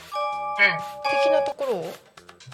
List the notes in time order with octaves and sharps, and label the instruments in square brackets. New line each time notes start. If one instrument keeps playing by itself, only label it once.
[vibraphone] D5 G#5 D6
[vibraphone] C#5 [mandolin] G#5 D6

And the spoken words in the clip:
的なところを